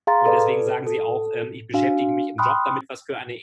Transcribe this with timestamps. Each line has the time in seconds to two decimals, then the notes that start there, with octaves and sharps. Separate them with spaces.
0.07 G#4 F5 A#5 C6 A6
0.26 A4 B4 D5
0.87 A4
1.74 D4 F#4 F5
2.38 G5 B5 C6 D#6 F6 F#6